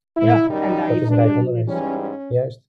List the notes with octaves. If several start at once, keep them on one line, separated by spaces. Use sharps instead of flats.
E4
F#2 D#3 G3 D#4
D4
G#2 E3 G3 C#4
C#4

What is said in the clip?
En ja, en daar dat je is rijk onderwijs. Juist.